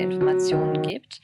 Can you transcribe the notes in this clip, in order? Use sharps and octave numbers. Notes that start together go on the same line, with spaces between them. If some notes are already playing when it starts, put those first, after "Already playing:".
Already playing: F#3
F#3
D#3